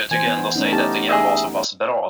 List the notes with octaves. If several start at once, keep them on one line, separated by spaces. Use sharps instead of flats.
E3 C5 G#5
B3
A3 C#4 D#4
B3 D#4 G4 A5
G#4 D#5 E5